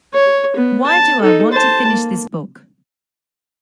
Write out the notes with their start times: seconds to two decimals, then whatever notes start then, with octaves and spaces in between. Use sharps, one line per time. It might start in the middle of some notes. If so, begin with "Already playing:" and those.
0.14 C#5
0.56 B3
0.86 A5
1.21 D#4 A4
1.52 C5 A5
1.89 A#3